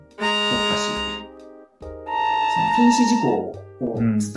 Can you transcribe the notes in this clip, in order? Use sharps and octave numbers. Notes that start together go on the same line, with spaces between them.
G#3 A#5
A5 A#5